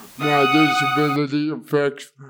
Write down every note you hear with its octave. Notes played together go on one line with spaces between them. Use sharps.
F#5 D#6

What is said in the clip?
my disability affects